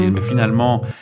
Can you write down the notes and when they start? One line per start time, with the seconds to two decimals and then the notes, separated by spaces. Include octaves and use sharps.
0.15 A#2
0.22 G#3
0.29 C3
0.36 G2